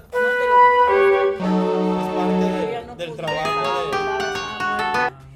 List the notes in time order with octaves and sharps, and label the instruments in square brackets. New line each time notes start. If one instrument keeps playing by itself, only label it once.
[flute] B4
[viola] B5
G4 C#5
[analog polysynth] F#3 D#4 A4
[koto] A#5
G#4
C#5
G4
F#5
C#5
F#4
A4
B3